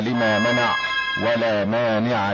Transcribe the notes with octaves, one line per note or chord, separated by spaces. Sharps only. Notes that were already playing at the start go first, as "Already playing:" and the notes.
C6 E6 G#6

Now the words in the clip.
لما منع ولا مانع